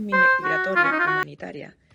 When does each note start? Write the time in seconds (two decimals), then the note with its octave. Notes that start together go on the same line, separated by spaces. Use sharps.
0.13 C5
0.44 F#4
0.76 F4
0.84 C#4
0.92 D#4
0.99 F4
1.07 F#4